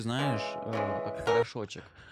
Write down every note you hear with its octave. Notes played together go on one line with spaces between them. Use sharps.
C#3 E3 G#3
C#3 E3 G#3
E3 A#4